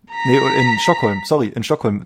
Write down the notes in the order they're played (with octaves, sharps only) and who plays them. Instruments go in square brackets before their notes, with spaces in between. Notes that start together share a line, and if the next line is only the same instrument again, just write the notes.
[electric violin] A#5 B6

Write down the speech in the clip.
Nee, in Stockholm, sorry, in Stockholm.